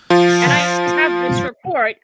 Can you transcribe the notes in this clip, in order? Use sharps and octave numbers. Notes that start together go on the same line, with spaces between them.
F3 F4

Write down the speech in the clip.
And I have this report.